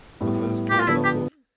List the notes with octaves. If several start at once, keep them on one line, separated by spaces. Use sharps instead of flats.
A2 G3 B3
G4
F4
D3 F3 B3 D4 E4
G4